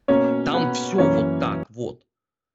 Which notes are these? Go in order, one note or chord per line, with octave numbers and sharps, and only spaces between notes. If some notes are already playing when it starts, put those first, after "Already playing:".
B2 A#3 C#4 C#5
B3 B4
F#2 E3 A#3 C#4 C#5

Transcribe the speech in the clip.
Там все вот так вот.